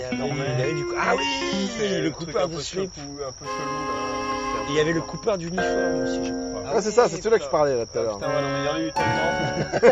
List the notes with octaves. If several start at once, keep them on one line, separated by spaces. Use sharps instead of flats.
B3
D3
C3
F4
F#3
A#5
F4
G3
D5
C4 D4 G#4 C5 C6
F3 C4 A#4 D#5 F5 G6
C#3 C4 C#5
D2 A#3 C#5 F#5 A5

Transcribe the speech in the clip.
qu'ils avait, il dormaient. y avait du coup. Ah oui C'est Le truc coupeur un de peu slip. chelou- un peu chelou là. c'était un Et peu il y avait le bizarre. coupeur d'uniforme aussi, je crois. Ah c'est oui, ça, c'est celui-là que je putain. parlais là tout à Ah, l'heure. putain, ouais, non, mais il y en a eu tellement.